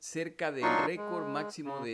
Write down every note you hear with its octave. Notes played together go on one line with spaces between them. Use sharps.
F#3 D4 D#4 F4 C6 C#6
G#3
C#3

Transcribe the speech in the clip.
cerca del récord máximo de